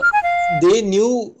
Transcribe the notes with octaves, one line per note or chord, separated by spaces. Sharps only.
F6
G#5
F5